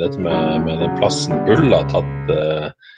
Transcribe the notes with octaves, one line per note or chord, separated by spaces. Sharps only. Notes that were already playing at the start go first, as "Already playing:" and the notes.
C#3
F#3 A#3 D#4
E2
C#3 F#3
D3
G3 B3 D4
C#2